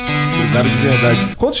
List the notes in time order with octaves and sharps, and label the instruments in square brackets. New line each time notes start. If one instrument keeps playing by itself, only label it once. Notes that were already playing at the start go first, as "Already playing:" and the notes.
Already playing: [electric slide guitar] B3
[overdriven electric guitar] D3
E3
D3
[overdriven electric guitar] A2 [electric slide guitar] A3
[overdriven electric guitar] A2 [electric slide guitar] B3
[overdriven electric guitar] A2
B2
E3
G3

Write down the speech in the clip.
Obrigado de verdade. Quantos